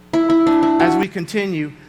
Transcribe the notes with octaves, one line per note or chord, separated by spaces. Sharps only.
E4
E4
D4
E4
F#4